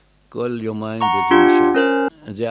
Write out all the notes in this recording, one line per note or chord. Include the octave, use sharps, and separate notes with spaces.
F#5 A#5 C#6
D4 F4 G4 F#5
C#4 A#4 C5